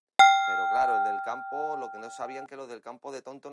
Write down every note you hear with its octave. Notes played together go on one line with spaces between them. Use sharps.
G5 F6